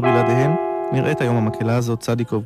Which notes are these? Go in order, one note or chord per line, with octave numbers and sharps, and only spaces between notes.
F4 G4 E5 F#5 G#5 C6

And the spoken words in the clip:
בלעדיהן. נראית היום המקהלה הזאת צדיקוב